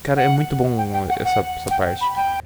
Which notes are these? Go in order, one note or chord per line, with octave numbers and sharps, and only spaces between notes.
F#5
G5
G5
F#5
F#5
G5
B5
G5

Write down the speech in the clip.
Cara, é muito bom essa, essa parte.